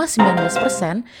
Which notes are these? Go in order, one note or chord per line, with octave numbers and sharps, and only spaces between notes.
C2 C3 G#3 C4 F5 A#5
C5 F5
C5 F5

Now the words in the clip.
persen